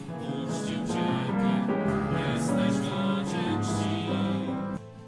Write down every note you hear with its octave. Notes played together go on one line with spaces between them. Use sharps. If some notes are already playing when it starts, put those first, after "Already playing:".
Already playing: C#3
E3 A#3
C#3
E3 G#3
A#2
F3 G#3
C3
G3 A#3
E3
G#3 C#4 G4
C#2
C#3 E3
A#2
G3 C#4
C#3
G3 C#4
C#3
F3 A#3
G#2
E3 G#3 E4 G4
G#2
G3 C4 G4 C5
E3
G3 C4